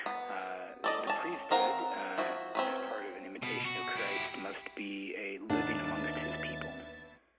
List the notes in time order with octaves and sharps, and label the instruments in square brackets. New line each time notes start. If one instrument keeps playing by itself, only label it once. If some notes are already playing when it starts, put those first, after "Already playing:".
[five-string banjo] B3
A4 D5 D#5
C#4 A5
C4 A#4 F5 F#5
F3 E4 F#4
C4 C#4 B4
[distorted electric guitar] B2 B3
F#4
E4 G4
[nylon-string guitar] D#2 F#5 [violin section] B3 E5 A6 [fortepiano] D4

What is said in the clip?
uh, the priesthood, uh, as part of an imitation of Christ, must be a living amongst his people.